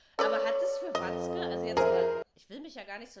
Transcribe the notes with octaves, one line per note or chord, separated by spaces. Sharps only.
A4 B4 C#5 D5
F2 D#5
G#4 A#4 C5 E5